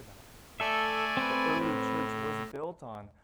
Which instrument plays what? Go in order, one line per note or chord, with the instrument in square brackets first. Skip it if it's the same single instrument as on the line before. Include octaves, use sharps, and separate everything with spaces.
[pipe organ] A3 D5 G#5 [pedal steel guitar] A4 E5
[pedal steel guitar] C4 B4
[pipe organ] A2